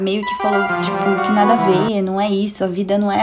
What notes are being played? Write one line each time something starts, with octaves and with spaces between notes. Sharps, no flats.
B5
G4
F5
F3
G3
F5
F#4
B3
E3
D#3